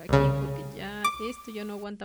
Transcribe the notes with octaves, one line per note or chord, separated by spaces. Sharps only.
C2 C#3
D6